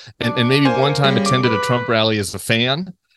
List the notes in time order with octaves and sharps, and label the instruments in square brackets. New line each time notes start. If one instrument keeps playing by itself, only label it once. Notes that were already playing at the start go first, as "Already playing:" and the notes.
[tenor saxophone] D4
[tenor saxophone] A#3 [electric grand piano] C5 G#5
[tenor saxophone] C#3 [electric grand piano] G3
[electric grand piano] D6
[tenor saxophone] B4